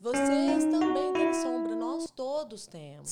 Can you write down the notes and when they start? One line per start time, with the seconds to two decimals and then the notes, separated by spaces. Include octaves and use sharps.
0.14 C#4
0.48 D#4
0.81 F#4
1.15 E4